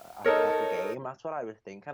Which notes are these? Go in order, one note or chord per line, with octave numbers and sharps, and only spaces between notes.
D#4 A4 A#4 C#5